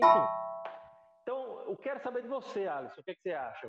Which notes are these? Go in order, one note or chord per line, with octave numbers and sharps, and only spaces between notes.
E5 G5 A5 B5 C#6 E6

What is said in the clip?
Enfim. Então, eu quero saber de você, Alisson, o que, é que você acha?